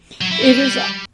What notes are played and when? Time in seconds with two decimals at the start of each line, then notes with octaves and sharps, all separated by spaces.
0.21 F#3
0.31 E4
0.42 G3